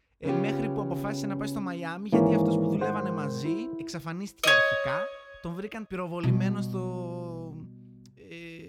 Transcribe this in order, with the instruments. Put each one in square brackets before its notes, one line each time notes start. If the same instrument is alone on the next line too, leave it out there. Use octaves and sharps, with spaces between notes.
[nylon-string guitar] C#3 B3 C#4 F4 G4
[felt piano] G#2 D#3 [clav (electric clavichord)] E3 A#3 C#4
[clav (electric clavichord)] C5 F#5
[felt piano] E4
[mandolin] C#5 D#5
[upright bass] B2 G3